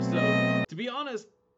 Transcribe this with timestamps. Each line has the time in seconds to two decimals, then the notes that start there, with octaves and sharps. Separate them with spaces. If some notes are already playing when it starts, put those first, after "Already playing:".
Already playing: B2 F#3 A3 C4
0.13 D#5